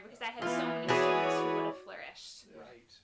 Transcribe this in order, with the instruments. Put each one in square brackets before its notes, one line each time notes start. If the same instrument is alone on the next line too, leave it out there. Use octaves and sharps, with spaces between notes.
[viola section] E3 B3 [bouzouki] F4
[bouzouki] E3 B3 G#4 [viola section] F#4 C#5 D5